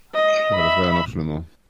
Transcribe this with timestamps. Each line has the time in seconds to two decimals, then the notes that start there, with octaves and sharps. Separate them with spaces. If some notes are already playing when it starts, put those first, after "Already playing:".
0.15 D#5
0.54 E5 B5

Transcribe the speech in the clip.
Ja, das wäre ja noch schlimmer.